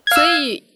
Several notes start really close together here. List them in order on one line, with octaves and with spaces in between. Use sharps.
G#6 F5 E6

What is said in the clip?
所以。